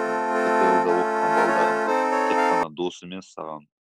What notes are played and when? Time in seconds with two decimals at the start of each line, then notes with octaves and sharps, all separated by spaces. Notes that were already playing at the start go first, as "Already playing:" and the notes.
Already playing: A3 C4 F4 A4
0.34 A4
0.85 A3 C#4 F4 A4
1.36 A#4
1.48 C#5
1.61 C5
1.86 C4 D#4 A4 C5
2.12 C#5
2.37 F5